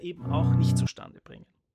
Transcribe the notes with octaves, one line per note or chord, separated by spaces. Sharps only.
F#2 B2